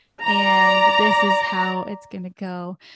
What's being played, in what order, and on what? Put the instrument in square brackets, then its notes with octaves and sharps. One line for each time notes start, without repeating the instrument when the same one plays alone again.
[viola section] D5 A#5